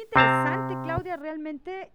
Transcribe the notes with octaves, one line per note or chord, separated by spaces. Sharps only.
C3 C4 A5 A#5